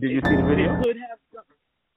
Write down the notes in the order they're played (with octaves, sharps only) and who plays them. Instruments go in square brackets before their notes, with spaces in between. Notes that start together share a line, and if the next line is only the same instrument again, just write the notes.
[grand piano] F1 A#1 G#3 A6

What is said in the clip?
Did you it- see the video? Could have.